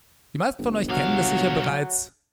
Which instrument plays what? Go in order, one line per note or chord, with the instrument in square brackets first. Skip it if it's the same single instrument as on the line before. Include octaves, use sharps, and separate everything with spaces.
[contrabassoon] G1
[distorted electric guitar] B1 F5 [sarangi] F#3